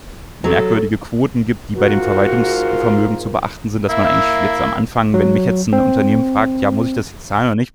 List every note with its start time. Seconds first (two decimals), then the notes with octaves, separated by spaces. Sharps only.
0.44 F#3 A4
1.75 G#2 F4 F#4 A#4
3.89 A#3 E4 E5
5.14 F#3
5.73 C4